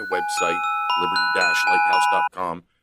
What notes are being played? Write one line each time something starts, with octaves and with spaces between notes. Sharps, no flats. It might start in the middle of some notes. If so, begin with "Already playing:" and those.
Already playing: F#6
G#5
E6 D#7
E6
B5
F#6
F#6 D#7
G#5
B5